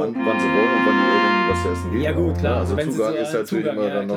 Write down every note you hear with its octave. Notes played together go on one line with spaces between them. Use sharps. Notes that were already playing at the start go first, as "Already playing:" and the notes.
A#3 C4 F4
F2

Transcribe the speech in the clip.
Wann, wann, sie wollen und wann die Eltern ihnen was zu essen geben. Ja, gut, klar. Ne? Also, also Zugang ist ja natürlich Zugang, immer ja, dann noch.